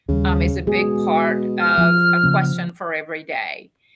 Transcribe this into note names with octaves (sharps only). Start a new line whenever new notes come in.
D#2 C#3 G3
B2 G#3 G#4
F6
F3 F4
C#3 A#3 C#4